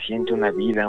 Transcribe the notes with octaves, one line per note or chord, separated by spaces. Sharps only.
F#4
A#4
G#4
F#4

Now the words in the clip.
siente una vida,